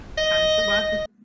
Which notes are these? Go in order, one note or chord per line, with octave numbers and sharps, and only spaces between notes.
D#5